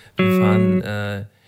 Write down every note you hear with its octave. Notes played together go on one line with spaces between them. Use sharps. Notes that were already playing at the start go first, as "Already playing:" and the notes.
F#3